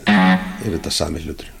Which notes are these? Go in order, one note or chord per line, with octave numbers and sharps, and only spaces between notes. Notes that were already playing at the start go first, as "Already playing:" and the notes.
G#2
F#2